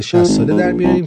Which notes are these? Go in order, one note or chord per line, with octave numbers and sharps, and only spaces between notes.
F3
G#1
G#2
A#1
C2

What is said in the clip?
60 ساله در میاریم